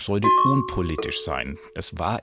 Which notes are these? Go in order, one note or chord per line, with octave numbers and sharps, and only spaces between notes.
F#4
C#6
A4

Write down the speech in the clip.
sollte unpolitisch sein. Das war